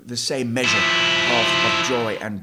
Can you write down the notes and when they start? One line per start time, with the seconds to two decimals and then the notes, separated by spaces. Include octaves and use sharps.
0.64 F3 E4